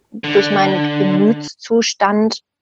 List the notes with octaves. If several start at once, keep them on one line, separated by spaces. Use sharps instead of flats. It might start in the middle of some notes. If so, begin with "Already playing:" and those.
D3